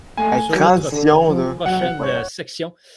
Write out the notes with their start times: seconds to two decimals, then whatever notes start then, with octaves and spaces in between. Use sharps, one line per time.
0.17 A3 G#5
0.55 F#3
0.92 D3
1.29 F3
1.66 F#3 F#5
2.03 C#5